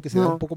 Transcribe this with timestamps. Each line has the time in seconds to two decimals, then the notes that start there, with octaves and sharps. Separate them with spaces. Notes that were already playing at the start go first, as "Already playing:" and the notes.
0.13 F#3
0.26 E3